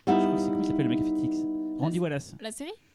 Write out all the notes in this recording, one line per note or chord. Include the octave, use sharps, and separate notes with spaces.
G3 B3 D#4 E4 E5 F5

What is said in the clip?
je crois que c'est. Comment il s'appelle le mec qui a fait Tix? Randy Wallace, La série?